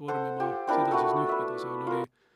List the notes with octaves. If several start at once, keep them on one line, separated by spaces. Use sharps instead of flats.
A4 C5 F#5
F4 G4
C4 D4 E4 A#4
A3 B3 F#4 A4
B4 E5
F4 A#4